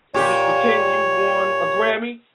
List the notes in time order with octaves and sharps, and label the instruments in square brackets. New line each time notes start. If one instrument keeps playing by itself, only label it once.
[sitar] A#2 G4 [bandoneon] C#5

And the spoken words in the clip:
and just pretend you've won a Grammy,